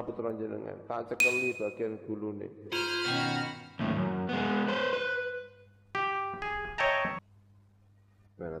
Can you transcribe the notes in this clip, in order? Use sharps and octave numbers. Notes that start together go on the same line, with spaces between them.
D#7
F4 C5 B5 F6 D#7 F7
B2 D#3 C#4 F#4 G5 G6
D#2 A2
F#2
G#3 B3
B4 C5
B4
G4
G#4
C#5 D#5 E5 G5 A5 A#5